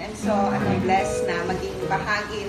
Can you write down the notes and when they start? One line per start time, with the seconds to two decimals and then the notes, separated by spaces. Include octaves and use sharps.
0.23 G#3 A#3 B3 C#4 G#4
0.60 G2 C#3 E3 F#3 A#3 F4
0.80 A#3 C4 A4
0.97 A4 B4 D5 D#5
1.81 D#3 A#4 C5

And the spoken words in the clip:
I'm so ano, blessed na maging bahagi